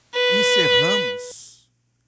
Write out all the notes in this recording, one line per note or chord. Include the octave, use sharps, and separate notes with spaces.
B4